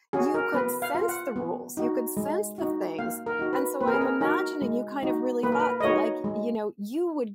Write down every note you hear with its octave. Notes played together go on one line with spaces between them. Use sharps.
C#4 F#4 G#4
A#4
B3 B4
F5
F4
F#5
B3
D#4 F#4
G#3
D#4 F#4
A#3 F5
A#4
D#4 F#4
B4
A#3 B4
A#4
G#4
A#4
D#4 F#4 A#4
G#3
D#4 F#4
A#3 B4
A#4
B4
D#5
D#4 F#4 C#5
G#3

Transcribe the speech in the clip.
you could sense the rules, you could sense the things. And so I'm imagining you kind of really thought that, like, you know, you would